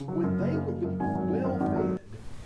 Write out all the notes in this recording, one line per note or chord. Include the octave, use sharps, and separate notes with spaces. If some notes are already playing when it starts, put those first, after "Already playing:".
Already playing: C#3
F#3
F#2
F#1
C#3
F#3
F#2
G#1 G#5
F#3
G#1
F#2
G#1
F#3